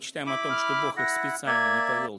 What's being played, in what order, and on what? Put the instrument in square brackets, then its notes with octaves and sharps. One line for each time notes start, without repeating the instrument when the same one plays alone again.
[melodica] E4 B5 D6
[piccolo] F6
[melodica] E4 F#5 [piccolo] A#6
[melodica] A#3 D5 E5 [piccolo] G#6